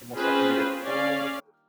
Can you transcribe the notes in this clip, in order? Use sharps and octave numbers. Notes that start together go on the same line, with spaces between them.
C4 C#4 F4 G#4 B4 C5
C#4 D5 F5